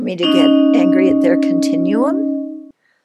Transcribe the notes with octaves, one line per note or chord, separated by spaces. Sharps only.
C#4 D#4 D#5